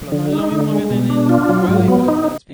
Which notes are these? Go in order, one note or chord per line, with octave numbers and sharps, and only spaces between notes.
D3
D#4
D3
G#3
B2
D4
F4
F#3
G#2
B3
D#4